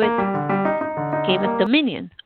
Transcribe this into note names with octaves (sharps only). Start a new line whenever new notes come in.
A#3
G3
D3
G3
D#4
D#4
D3
D#4
G3
A#3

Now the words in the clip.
it, gave us dominion